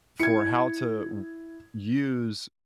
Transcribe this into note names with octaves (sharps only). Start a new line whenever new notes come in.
E4 G#6 C#7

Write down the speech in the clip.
for how to use